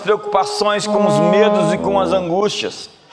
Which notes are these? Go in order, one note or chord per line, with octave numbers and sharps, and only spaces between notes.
G#4
G#3
E2